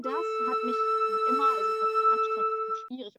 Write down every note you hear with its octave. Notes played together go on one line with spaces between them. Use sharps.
A4 E6